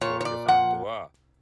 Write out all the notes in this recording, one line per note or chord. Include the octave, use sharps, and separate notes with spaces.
A#2 C#5
C#5
D5
F3 F#5